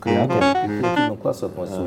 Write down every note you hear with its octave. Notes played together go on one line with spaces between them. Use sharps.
A#2
F3
C#4
F#4
G#2
F3
D4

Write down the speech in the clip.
Криакл. Нет, к креативному классу относятся а.